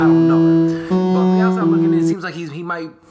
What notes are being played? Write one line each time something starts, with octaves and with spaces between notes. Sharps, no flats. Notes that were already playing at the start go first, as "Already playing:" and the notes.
Already playing: E3
F#3
E3